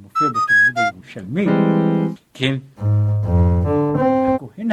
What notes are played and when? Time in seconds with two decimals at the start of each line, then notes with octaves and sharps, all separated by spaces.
0.15 E6
0.34 D#6
0.48 G#6
0.76 F5
1.46 E3 G3 G#3 C4
2.79 G#2
3.25 F2
3.66 D3
3.97 C4